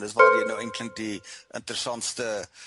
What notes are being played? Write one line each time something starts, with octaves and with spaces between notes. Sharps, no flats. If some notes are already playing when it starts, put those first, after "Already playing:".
A4 B4 C5 C6 F6 C#7